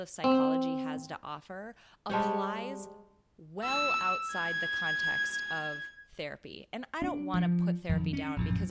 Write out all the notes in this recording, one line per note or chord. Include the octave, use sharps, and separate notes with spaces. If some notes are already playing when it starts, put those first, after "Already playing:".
C4
G3 G#3 G4 C5 C#5 G5 A5
E6
G#6
D4
F3
F2 D#3
C#4
A#1 F#2 A2